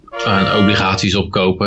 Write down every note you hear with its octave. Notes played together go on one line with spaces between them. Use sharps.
F4 A#4 D5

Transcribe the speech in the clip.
aan obligaties opkopen.